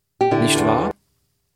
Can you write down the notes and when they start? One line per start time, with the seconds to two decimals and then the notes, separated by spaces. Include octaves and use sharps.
0.21 G4
0.31 D3 E4
0.55 E2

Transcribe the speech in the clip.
Nicht wahr?